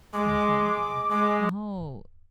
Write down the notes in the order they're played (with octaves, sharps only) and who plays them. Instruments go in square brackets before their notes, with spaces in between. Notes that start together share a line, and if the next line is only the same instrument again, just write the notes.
[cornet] G#3 [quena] D6
[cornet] G#3 [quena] D6